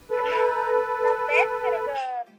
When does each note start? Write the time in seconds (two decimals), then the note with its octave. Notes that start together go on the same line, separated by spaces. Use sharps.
0.11 A4 B4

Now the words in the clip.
na, na véspera da,